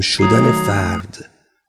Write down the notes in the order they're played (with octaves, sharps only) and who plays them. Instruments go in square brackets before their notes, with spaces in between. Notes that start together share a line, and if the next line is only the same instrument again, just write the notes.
[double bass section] D#3 A3 [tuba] F#3 [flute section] A#5 G#6 [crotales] D#6 C7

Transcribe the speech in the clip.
شدن فرد